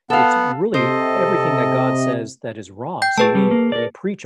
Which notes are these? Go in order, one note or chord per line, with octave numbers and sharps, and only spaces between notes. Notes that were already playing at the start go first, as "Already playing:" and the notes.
B3 A4 F5 F#5
C3 A4 C5 D#5
G5 G6
A3 G#4 B4 A5
G3
A#3
A#4 D5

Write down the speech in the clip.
it's really everything that God says that is wrong. So we we preach